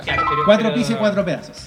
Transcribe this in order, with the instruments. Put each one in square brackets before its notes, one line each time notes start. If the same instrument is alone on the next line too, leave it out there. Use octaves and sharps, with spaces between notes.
[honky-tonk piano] B6
D7
E6
D#6
C6